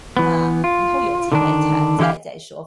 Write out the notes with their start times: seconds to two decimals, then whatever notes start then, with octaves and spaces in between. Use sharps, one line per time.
0.17 E3 B3
0.64 F4
1.32 D3 D#3 D4
1.99 D3 E3 E4 G4 F5